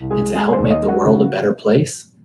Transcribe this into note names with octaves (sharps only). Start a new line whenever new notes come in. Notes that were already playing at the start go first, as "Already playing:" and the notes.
Already playing: C2
G#3 G#4
G#3 G#4
C5
D#2
C#5
D#5
G#3
F#4
C#3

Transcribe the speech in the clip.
and to help make the world a better place?